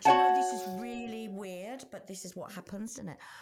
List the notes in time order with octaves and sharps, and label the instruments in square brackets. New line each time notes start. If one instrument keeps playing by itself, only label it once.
[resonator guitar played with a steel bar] F#4 C#5 F#5 A5